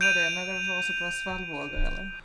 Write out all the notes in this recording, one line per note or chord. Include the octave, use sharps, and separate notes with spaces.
G6 D7 D#7 F7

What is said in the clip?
Var det när det var så bra svallvågor eller?